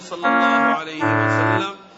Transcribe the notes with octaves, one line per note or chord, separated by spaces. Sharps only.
A#3 C#4
A2 D4